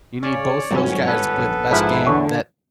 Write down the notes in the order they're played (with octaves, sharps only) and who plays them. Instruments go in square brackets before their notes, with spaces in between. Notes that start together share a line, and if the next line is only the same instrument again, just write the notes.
[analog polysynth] C#3 C#4 [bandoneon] C#5 D5
[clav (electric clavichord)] G1 [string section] G#2 C#4 [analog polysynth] F#3 C4
[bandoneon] B3 A4 B4
[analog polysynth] A#1
[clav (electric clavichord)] G#2 F3 [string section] E4
[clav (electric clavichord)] E2 C#5 [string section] D3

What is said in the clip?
You need both of those guys to play the best game that